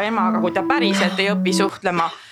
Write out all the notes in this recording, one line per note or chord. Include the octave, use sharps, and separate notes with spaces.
A3
E4
E4
G3
F#3
F#3
E4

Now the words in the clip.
emaga, kui ta päriselt ei õpi suhtlema